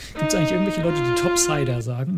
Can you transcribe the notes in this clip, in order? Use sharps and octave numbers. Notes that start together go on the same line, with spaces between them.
D#4
F4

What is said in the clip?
Gibt es eigentlich irgendwelche Leute, die Topsider sagen?